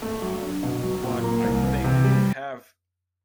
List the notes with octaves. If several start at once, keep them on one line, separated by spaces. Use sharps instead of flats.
A3
F#3
D4
B2
F#3
A#2
A#3
C2
E3
C3
G3